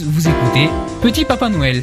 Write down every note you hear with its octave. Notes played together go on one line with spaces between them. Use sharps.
D#3 G3 C4 E4 F4
C5